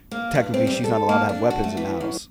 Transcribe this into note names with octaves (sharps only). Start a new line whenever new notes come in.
A#3
G2
C4
G3
A4
A#3
D4
F#4
A3
E3
F#2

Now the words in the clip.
technically she's not allowed to have weapons in the house.